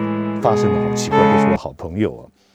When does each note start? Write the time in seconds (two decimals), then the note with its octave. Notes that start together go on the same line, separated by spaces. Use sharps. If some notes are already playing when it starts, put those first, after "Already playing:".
Already playing: A2 E3 G#3
0.43 B2 G#3 G#4
1.10 C#3 G#3 A4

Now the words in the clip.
发生的好奇怪，都是我好朋友啊。